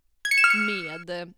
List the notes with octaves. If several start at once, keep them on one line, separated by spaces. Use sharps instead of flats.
G#6
C#7
E7
F6
C#7